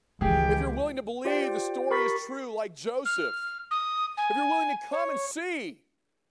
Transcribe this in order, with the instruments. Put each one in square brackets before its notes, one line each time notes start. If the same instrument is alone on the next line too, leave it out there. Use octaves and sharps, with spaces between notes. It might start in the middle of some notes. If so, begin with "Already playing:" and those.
[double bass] C#2 [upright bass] D#3 E3 [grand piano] G4 G#4 [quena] G5
[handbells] F4 G4 C5 D5 G5
G4 A#4 B5 C#6 A6 B6
[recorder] F6
D#6
G#5
C#5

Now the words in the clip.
if you're willing to believe the story is true, like Joseph, if you're willing to come and see,